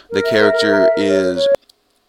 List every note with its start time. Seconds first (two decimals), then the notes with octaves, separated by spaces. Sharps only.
0.09 A#4
0.22 E5
0.37 A#4
0.50 A#4
0.65 E5
0.78 A#4
0.92 A#4
1.07 C#5
1.21 C#5
1.34 C#5